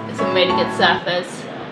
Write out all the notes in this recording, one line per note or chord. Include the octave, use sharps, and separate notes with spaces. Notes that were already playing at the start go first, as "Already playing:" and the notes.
Already playing: A2
F#3 C#4 C#5 E5
A2 A5 C#6
F#3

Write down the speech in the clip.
some really good surfers